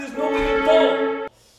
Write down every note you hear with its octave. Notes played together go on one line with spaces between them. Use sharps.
C#4 A4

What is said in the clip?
There's no way to dull.